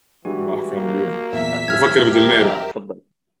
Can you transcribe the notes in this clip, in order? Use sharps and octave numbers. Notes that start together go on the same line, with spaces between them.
E3 G3 G#3 D4 F#4
A#3
E2 A#2 F#3 E5 B6
E1 F3 G3 E6 F6 G#6
G4 A#4 E5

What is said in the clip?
لما أحكي عن اليوفي. بفكر بدلنيري آه تفضل.